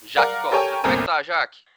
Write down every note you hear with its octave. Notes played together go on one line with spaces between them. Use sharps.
A#4 D5 F5 F#5
G4 A4 A#4 C#5 G5 G#5
G1 C2 A#2 C4 A#4 G#5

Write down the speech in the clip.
Jaque Costa. Como é que tá, Jaque?